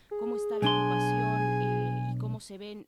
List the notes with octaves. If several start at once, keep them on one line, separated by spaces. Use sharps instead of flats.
G#4
B1 D4 G#5 C6